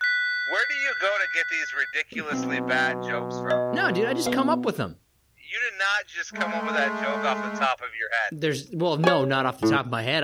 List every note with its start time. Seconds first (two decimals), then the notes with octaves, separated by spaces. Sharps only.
0.01 F#6 B6
2.31 B1 B2 C4
3.50 D#5
4.26 B3 F5
6.33 G#3 A3
9.04 C#5 G#5
9.63 A2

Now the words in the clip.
Where do you go to get these ridiculously bad jokes from? No, dude, I just come up with them. You did not just come up with that joke off the top of your head. There's well, no, not off the top of my head.